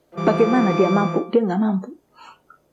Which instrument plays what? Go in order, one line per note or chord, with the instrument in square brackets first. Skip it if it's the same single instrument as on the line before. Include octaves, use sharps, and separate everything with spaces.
[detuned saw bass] E3 [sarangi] F3 [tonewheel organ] G3 [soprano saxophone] D6